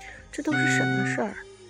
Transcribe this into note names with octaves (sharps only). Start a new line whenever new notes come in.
C3 F#5